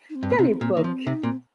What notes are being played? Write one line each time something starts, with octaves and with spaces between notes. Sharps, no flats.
D#4
C4
G2
A#2
C3 C4
A#2 C4
D#3 A#3
F3 C4
C3 D#4
A#2 C4